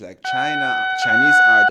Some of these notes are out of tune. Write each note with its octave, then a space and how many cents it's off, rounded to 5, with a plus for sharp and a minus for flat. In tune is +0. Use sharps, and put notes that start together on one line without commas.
F#5 +30
F#5 -5